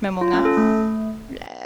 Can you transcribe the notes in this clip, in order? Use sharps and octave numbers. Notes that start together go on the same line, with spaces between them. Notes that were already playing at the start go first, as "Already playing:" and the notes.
F4
C#4
A4
A3